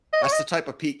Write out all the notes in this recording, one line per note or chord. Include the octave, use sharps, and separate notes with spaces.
D#5
C#5
D#5